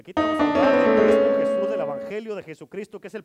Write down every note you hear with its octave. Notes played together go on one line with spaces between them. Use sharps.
D#4
D4
C#4
C4
B3
A3
G#3
C#4